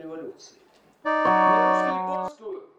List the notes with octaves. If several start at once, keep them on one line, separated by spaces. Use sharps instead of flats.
D#4 D5
F#3 C#5